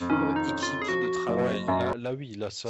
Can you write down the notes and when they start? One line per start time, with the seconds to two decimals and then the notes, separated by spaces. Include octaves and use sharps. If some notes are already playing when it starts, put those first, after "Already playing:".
Already playing: F2
0.10 D#3 C#4
0.36 D#4
0.49 C#4
0.63 F4
0.82 G#4
0.88 F3 F#4
1.28 F#1
1.68 F#2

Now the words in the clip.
euh, équipe de travail. Ouais, là, là, oui, là, ça.